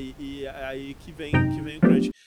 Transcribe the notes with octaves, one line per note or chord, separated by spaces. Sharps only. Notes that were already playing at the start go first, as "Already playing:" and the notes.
G#1 F#2 C3 D#4 G5 A#5
F3 F#3 A3 B3 D4 G4